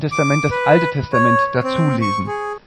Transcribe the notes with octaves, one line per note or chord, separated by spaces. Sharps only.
D6
B4
C#5
C4
C#6
G#4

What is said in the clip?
Testament das Alte Testament dazulesen,